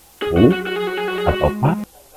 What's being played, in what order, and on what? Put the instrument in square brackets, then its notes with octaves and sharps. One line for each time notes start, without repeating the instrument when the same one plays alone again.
[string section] F#3 [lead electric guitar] G#4
[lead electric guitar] F#4
F#4
F#4
[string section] F#3 [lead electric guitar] G#4
[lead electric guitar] F#4
G#4
F#4
G#4
F#4
[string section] G#3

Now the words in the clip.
Bu atau pak